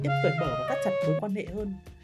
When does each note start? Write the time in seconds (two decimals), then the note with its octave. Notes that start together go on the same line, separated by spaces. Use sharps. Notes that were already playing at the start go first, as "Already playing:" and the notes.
Already playing: C#3
0.08 F5
0.39 D#5
0.68 C#5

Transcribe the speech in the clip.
tiếp cởi mở và thắt chặt mối quan hệ hơn.